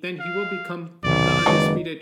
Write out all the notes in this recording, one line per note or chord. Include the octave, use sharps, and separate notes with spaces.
F5
B1 E2 C3 D#3 D5
F#1 D#3 G#3 D#4 B4 C#5